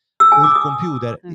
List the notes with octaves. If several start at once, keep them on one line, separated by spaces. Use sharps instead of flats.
E6
G#5
D6
D#6